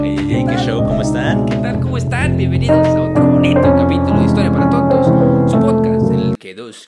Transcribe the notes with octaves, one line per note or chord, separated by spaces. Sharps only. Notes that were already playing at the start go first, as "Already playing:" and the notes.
Already playing: C#2 D4 D5
B2 G#3 C4
C#2 D#5
E5
D#4 D#5
B2 G#3 C4
F1
F2 C3
F1 D#4 D#5
F2 C3 D4 D5
C5
F2 C#4 C#5
C3 E3 G#3
F2 C#4 C#5
C4 C5
C3 E3 G#3
B3 B4
F2 A3 A4
C#3 F#3 A#3